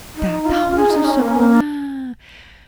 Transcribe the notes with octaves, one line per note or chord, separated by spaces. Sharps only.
D#4
F4
G#4
D#4
C#4
A#3
C#4
A#3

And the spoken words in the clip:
打道路是什么啊？